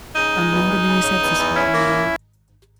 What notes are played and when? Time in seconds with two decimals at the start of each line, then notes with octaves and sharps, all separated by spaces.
0.15 C#3 D#4
0.33 G#3
0.50 E2
0.68 G#3
0.85 C#3
1.03 C#3
1.21 E2
1.38 E2
1.55 C#4 E4
1.72 A#3
1.90 C#4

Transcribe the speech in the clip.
там на глибині серця свого любимо.